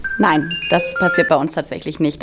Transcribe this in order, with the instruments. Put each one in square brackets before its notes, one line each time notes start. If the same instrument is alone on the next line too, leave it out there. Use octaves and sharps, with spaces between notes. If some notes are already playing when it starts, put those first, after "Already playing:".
[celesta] G6
G#6
F7
D#7
C5
F6
A6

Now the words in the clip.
Nein, das passiert bei uns tatsächlich nicht.